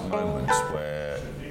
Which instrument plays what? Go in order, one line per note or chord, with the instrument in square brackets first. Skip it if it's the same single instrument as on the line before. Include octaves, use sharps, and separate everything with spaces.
[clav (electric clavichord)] G#3
A4 B4 G5 A5